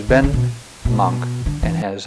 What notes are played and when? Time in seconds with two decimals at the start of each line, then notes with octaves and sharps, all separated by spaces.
0.09 D3
0.24 C#3
0.34 B2
0.85 B2
1.46 D3
1.62 E3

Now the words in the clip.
been a monk and has